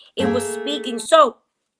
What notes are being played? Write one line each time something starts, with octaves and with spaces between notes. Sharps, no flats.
A3 A#3 G#4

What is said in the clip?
it was speaking so